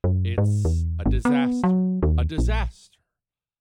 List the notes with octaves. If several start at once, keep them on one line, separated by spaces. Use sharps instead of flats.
F#2
G#2
E2
G#1
B3
F#3
D#2
A#1